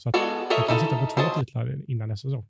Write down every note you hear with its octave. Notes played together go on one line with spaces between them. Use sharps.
G#3 B3 F#4 A4 D5
A4 A#4 C#5 D#5 E5
D#4 E4 A4
F#3 C5 D#5 A5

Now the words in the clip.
Så att han kan sitta på två titlar innan nästa säsong.